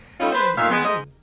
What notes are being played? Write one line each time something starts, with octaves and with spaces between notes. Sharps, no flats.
G3 A3 C#4 D#4 F4
B4 C5
A#2 D#3 E5 F5
G#3 B3
G#2 D#5